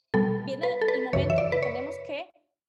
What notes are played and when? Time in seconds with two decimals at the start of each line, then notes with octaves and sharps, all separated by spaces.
0.14 B2 G3 B3 A4
0.63 B4
0.81 A4
0.88 B4
1.13 F#2 C#3 E3 C#5
1.30 E5
1.38 D5
1.52 B4
1.63 C#5